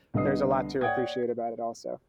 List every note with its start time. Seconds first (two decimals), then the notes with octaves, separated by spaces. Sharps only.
0.14 C2 D3 B3 D#5 D#6 C7
0.81 C#5 D5 F#5 G5 D#6 G#6